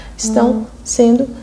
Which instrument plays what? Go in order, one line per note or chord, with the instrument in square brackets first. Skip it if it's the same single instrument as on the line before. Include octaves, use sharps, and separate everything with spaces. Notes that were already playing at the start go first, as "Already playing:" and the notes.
[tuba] A3